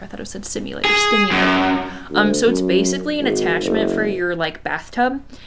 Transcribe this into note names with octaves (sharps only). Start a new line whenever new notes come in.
G#4
F#2
D2
F#2
G#1
F#1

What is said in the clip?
I thought it said simulator. Stimulator. Um, so it's basically an attachment for your like bathtub,